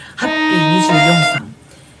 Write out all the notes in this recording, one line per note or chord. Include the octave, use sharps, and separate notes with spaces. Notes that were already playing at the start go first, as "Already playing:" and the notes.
D#4
F5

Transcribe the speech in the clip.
ハッピー24さん。